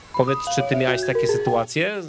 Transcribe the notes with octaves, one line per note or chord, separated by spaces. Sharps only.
B5
D#6
F5
C#5
E5
F#4
G#6
A#4
G#4
G5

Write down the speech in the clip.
Powiedz, czy ty miałaś takie sytuacje?